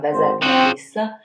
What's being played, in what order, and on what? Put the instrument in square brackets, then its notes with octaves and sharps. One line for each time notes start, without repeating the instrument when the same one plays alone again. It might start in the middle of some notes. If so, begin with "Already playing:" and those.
[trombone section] G#1 C5
[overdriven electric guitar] F3 F#4 [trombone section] C4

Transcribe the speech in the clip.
vezetném vissza,